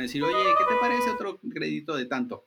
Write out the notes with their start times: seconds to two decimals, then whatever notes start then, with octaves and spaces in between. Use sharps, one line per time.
0.22 B4
0.33 D#5
0.44 D5
0.55 D#5
0.67 B4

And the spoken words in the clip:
a decir, oye, ¿qué te parece otro crédito de tanto?